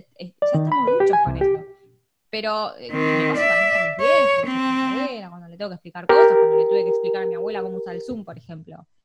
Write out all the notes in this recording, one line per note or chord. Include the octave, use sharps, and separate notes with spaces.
D5
D#3
B5
B4
G4
G#5
C2
G4
D#3 C4
D5 E5
C#5
C4
G4 A#4